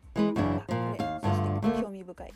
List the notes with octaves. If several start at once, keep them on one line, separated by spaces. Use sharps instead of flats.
E3 G#3 B4
F#2 C#3 E3 D4
A#2 F3
D#2 F5
D2 G2 D3 F4
D2 A3 A#3